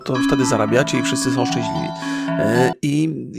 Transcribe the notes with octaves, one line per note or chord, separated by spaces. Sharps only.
E6
C#4 B5 D6
A3
E3
C#4 B5 D6
C#4
F#5
E3 G5
A5
E3 G5 B5
C#4
E3
E3 F#5 A5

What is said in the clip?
to wtedy zarabiacie i wszyscy są szczęśliwi. I